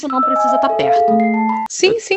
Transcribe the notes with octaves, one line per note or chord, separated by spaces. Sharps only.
E6
D#5
G#5
E5
A4
F5
G#4
A3
C7
A5
B5